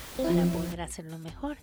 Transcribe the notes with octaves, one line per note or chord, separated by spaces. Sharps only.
C4
E4
F3